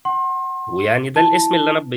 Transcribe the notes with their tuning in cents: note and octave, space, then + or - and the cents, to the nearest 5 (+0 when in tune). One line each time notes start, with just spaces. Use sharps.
F#5 +20 C6 +35
E4 +0 A5 +0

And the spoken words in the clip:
ويعني ده الاسم اللي أنا